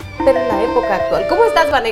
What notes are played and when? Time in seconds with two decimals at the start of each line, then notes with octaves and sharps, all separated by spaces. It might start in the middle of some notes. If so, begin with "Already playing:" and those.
0.20 E4 C5
0.36 E5
0.52 E4
0.68 E4
0.83 E5
1.00 E5
1.16 D5 E5
1.31 C5
1.47 A4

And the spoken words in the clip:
pero en la época actual. ¿Cómo estás, Vane?